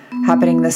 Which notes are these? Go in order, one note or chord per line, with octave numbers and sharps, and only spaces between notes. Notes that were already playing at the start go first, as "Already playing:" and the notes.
B3